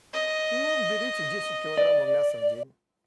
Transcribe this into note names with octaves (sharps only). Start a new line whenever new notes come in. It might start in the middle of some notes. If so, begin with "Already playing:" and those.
D#5
D5